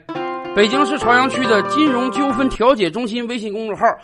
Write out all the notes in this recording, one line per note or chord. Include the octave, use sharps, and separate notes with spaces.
E4
C4 F4
F4
G3
G4
A#2 A4
C5
D5
G3 C5
D5
G3 C5
G4
A#2